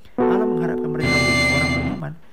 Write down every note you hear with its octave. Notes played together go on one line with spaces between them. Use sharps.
B3 F#4 A4
E2 C3 D5 C7